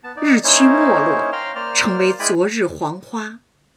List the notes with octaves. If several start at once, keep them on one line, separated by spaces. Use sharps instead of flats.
B3 A5
D#4 D5
A#3 C#4 D#4 E4 C5 C#5
F5 G5 A#5 C6 F6
A#3 C5 D5 F6
G#3 E4 D5 G5 G#5 B5